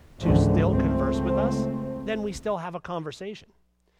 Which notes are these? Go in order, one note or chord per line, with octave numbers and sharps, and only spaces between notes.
F#1 C#2 G#2 D3 E3 F3
C#2 A3 C4